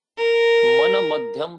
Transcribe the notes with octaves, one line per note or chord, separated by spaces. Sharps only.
A#4